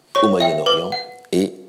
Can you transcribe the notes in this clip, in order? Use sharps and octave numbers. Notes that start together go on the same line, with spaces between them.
C#5 C#6
E5 G5
B4 D6
F#5